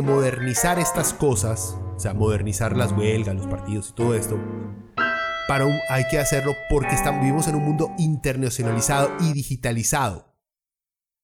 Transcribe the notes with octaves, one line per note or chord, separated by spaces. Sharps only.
F3 G#3 A#3 D4 C5 E5
C#5
G6 A6 C7
A#4 D5 F5 F#5 G#6 A#6
C5 E5 F5 A#5
D2 G#2 B2 D3 F#3
F#2 A2
F#1
G2 F3 A3
C#4
G#2 F3 G#3 A#3 F4 A4
E5 E6 F6 G6
B2 F#3 G3 C#4
D2 C#3
D2 D3 F3 G3 A3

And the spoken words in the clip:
modernizar estas cosas, o sea, modernizar las huelgas, los partidos y todo esto, para hay que hacerlo porque estamos, vivimos en un mundo internacionalizado y digitalizado.